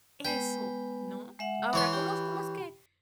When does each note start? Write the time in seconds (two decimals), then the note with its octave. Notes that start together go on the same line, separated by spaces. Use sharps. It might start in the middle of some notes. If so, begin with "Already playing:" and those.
0.25 G#3 B3 B4 G5
1.39 G#3 E5 F#5
1.73 E3 C#5 C6
1.93 G4 G5 B5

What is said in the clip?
Eso, ¿no? Ahora, ¿cómo, ¿cómo es que